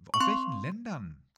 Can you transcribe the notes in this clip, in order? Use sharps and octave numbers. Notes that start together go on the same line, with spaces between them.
C#6
C4 C6